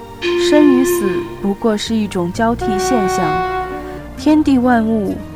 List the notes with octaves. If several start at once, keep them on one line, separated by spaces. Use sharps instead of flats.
F4
F#4